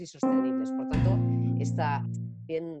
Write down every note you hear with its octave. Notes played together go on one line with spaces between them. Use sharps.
C4
A#2 F3